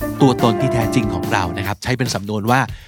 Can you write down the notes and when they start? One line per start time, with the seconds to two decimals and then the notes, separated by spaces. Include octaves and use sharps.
0.01 A2 D4 D5
0.20 G4 G5
0.40 E3 G3 F4 F5
0.59 E4 E5
0.79 A2 D4 D5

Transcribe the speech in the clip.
ตัวตนที่แท้จริงของเรานะครับ ใช้เป็นสำนวนว่า